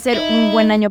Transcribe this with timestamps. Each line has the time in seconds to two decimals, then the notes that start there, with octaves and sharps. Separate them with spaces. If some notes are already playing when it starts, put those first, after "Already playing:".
0.15 D#4 E4